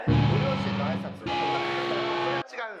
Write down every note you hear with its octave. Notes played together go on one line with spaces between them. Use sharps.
D2 G2 A#2 C#4
F4 G#4